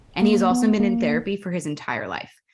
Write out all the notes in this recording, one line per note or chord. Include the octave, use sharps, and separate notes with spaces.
A#3
B3
A#3